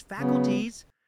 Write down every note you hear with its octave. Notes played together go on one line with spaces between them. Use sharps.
C#3 F#3 B3